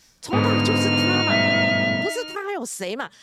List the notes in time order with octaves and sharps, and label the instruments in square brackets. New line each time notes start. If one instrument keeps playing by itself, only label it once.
[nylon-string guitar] G#2 C5 [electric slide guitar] D3 B3 [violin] D#4 F6
[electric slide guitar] G2 B2 [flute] E5